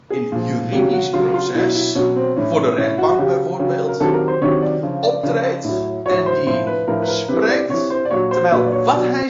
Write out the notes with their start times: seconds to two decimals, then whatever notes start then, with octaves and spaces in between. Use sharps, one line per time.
0.10 G#4
0.32 A#2 F3
0.72 C#3 F#3 G4
0.93 F#4
1.13 C#3 F#3 F4
1.34 F4
1.54 B2 F#3 E4
1.75 E4
1.95 B2 F#3 C#4
2.16 C4
2.36 A2 E3 C#4
2.77 A2 E3 C#4
2.98 F#4
3.08 F#4
3.18 C#3 F#3 G4
3.59 C#3 F#3
3.89 A#4
4.00 C3 D#3 F#3 A4
4.14 A#4
4.28 C5
4.41 C3 D#3 F#3 C#5
4.62 D5
4.83 C#3 F3
5.03 D5
5.23 C#3 F3
5.64 A2 F#3
6.06 A2 F#3 C#5
6.26 C5
6.47 A2 F3 C5
6.67 B4
6.87 A2 F3 A#4
7.02 B4
7.08 A#4
7.28 C3 E3 B4
7.49 D5
7.69 C3 E3 C#5
7.90 C5
8.05 D5
8.11 A#2 F#3 C#5
8.31 C5
8.52 A#2 F#3 B4
8.66 D5
8.72 C#5
8.93 B2 F#3 D5